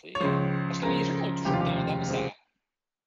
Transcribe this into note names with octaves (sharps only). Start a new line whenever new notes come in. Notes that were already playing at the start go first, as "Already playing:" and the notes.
C#5
C#2 C#3 F3 C5
C#2 C#3 F3 A#4
F1 D#2 C#3 F3 G#3 G4
F4
G4
C#3 F3 G#3 C4